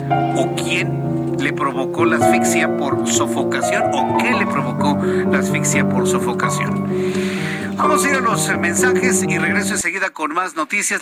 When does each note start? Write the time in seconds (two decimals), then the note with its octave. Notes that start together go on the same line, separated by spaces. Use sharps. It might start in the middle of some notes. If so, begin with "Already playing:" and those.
Already playing: E2 C#3
0.10 E2 F5 G5
0.34 F3
0.57 E2
0.81 C#3
1.04 E2
1.28 F3
1.51 F3
1.74 F3
1.98 A#2
2.21 A#2 E5 F#5
2.45 F3
2.68 F3
2.92 A#2
3.16 A#2
3.39 F3
3.62 F3 D#5 F5
3.80 E5 F#5
3.86 A#2
3.97 G5 A5
4.09 A#2
4.14 A5 B5
4.32 G2 B5 C#6
4.56 D3
4.79 G2
5.02 F#3
5.26 G2
5.50 D3
5.73 G2
5.97 F#3
6.20 G2
6.43 D3 B5 C#6
6.67 G2
6.90 F#3
7.14 G2
7.37 D#3
7.61 G2
7.83 F#3 C6 D6
8.08 G2
8.31 D#3
8.54 G2
8.78 F#3
9.01 G2
9.25 D#3
9.48 G2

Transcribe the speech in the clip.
O quién le provocó la asfixia por sofocación o qué le provocó la asfixia por sofocación. Vamos a ir a los mensajes y regreso enseguida con más noticias.